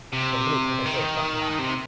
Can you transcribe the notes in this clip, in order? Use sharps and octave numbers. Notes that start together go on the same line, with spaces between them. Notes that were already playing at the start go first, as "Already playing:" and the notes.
C3
D#3
C3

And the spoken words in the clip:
ผลผลิตทางเกษตรกลับมา